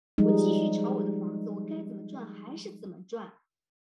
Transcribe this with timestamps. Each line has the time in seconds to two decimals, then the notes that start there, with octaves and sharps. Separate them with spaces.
0.18 F3 G3 G#3 D#4